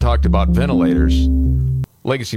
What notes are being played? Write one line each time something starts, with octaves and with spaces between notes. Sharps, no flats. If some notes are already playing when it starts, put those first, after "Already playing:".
C#2
F3
F3
C4
C#2
C#2
C3